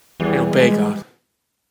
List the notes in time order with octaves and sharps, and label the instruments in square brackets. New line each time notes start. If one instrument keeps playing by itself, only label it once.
[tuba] E2 [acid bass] E3 [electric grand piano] G3 G4 G#4
[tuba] G#3